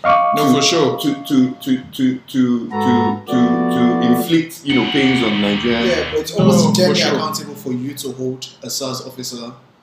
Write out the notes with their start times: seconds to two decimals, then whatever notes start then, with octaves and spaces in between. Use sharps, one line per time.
0.04 D#5 F5 C#6 D6
2.71 G#2 F#4 A4 B4 A#5
3.28 F3 A3 B3 F#4 D5
4.70 D#2 F#5
6.39 B2 E3 F#3 G#3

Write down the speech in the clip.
no, to- for sure. to to to to to to to, to inflict you know pains on Nigerian. yeah, but it's almost for generally sure. accountable for you to hold a SARS officer,